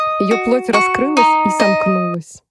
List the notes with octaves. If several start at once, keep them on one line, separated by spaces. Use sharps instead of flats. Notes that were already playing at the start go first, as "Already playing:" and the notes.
Already playing: D#5
F#4
F#4 C#6
D#4
D#5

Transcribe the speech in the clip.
Ее плоть раскрылась и сомкнулась.